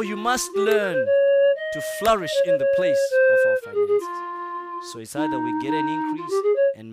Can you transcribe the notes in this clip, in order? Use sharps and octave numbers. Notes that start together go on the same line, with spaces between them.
F4
G4
G#4
A#4
C5
C#5
D#5
D#5
C#5
C#5
C#5
C5
A#4
G#4
G#4
F4
D#4
D#4
F4
G4
G#4
C#5